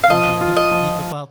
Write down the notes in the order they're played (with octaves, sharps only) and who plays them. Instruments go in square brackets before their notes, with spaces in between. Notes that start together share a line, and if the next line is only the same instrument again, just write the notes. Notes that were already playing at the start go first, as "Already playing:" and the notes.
[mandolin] F5
[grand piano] F3 [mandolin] D#5
[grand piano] F4
[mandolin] D#5
[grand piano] F3